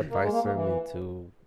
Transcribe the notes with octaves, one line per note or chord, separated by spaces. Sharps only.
A#3
G#3
A#3
A#3
E3